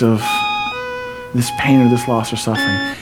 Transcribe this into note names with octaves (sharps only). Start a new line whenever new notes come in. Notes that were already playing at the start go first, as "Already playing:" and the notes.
G#5 D#6
B4
G#5
C#4 A6